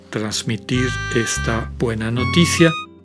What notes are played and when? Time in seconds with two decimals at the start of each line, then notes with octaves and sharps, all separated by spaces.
0.75 G#1 G4
1.37 C#2
2.18 F#2 C3 C4 C#6
2.58 D#6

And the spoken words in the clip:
transmitir esta buena noticia,